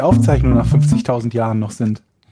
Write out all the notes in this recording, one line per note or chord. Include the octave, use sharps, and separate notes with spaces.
A2 A#3 C4
B1
A1 A#3 C4
D3
A3 B3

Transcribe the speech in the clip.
Aufzeichnungen nach 50.000 Jahren noch sind.